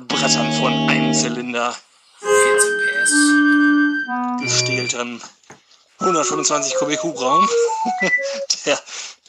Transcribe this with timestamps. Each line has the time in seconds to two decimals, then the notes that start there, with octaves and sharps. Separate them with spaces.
0.11 D#2 C#4 E5 G#5
2.23 G#4 C5
2.59 G6
3.09 D4
4.06 B3
4.42 B2 D7
6.02 E6
6.22 F#4
6.49 E5
6.69 C5
6.89 D#5
7.13 B4
7.28 C#6
7.47 A#4
7.67 A5
7.84 F#5
8.00 B6
8.18 C#5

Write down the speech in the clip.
Brettern von einem Zylinder, 14 PS, gestähltem 125 Kubik Hubraum, der,